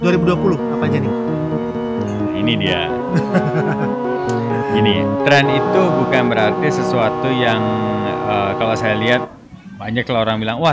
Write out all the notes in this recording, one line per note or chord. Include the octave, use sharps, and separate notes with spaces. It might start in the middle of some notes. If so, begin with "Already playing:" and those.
Already playing: A#3
D#2
A#2
A#3
B2
A#3
G#2
A#3
D#3
A#3
A#3
G#2
D#4
D#3
C#3 F#4
B2 B3
C#3
G#3
B2
F#4
C#3 G#3
B3
F#4
A#2
G#4
G#2
C#4
G#4
B2 D#3 G#4
F#3
F#3
G#4
B2 D#3 F#3
F#3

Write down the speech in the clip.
2020 apa aja nih? Nah, ini dia. Gini, tren itu bukan berarti sesuatu yang eh, kalau saya lihat banyak kalau orang bilang, wah